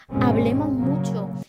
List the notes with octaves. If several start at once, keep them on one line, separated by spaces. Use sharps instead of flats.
G#1 D#2 B2 G#3 C4 C#4
C#3 F#3 A#3